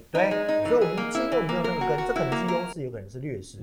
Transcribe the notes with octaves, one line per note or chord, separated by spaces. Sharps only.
D#4
G#3
D#4
E3
G#4
A#3
E4
E3
A#3
A#4
F#4
F#4
E4
A#3
A#4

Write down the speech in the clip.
对，对所以我们因为我们没有那个根，这可能是优势，有可能是劣势。